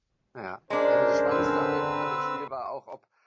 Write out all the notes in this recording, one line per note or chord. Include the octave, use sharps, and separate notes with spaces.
G#3 C#4 D4 A#4 C5
D3 C4 B4 E6